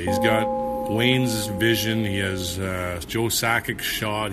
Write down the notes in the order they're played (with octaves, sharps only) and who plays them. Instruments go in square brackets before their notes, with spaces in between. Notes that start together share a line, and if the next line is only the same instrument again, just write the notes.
[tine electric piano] A#3 C5 G#5